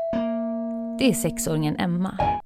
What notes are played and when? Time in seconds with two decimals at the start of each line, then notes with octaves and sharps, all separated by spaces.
0.13 A#3
2.20 G#1 E2 C#3 G#5